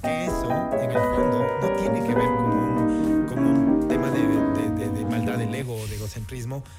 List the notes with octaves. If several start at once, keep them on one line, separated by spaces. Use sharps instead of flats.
B2 D#5 G5
B3 E4 G#4
B2 D#5 G5
G#3 C#5 E5
B2 B4 D#5
B3 A#4 C#5
B2 A#4 C#5
G3 A#4 C#5
A#2 A#4 C#5
B3
G#4 B4
A#2
D#4
G3
A#3 D#4
D#3
D#4
D#3
C#4 E4
A#3
D#3 D#4 G4
B3 E4 G#4
D#3 C#4 E4
G#3 D#4
A#2
B3
A#2
G#3